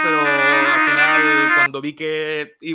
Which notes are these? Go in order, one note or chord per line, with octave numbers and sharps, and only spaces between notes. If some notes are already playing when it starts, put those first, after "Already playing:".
Already playing: D#4
D4
D4
D#4
F4
D#4
D4
D4
D#4
F4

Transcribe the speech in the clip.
pero al final, cuando vi que,